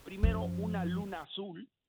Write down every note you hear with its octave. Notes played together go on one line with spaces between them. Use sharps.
F#2 F3